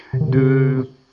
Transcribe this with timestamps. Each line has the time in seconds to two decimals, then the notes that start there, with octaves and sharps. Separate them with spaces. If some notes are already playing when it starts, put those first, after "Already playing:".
0.13 C3
0.21 D#3
0.28 C3
0.35 C#3